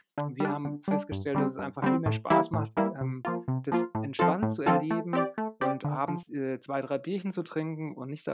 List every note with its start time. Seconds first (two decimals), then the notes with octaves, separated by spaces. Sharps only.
0.18 D3
0.40 G3 D4
0.65 D3
0.88 G3 D4
1.12 G2
1.35 D3 G3 C4
1.59 G2
1.82 D3 G3 C4
2.06 A2
2.30 E3 G3 A#3 E4
2.53 A2
2.77 E3 G3 A#3 E4
3.01 C3
3.25 F3 A#3 F4
3.48 C3
3.72 F3 A#3 F4
3.95 A2
4.19 F3 C4 F4 A4
4.43 A2
4.66 F3 C4 F4 A4
4.91 A3
5.13 C4 G4 D5
5.38 A3
5.61 C4 G4 D5
5.84 D3
6.08 F3